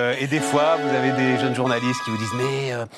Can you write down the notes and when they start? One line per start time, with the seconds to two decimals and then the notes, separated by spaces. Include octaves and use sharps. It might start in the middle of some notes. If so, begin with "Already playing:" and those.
0.36 C#4 A4 E5 F#5
1.66 B5 D6 D#6 G#6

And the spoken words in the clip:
et, des fois, vous avez des jeunes journalistes qui vous disent mais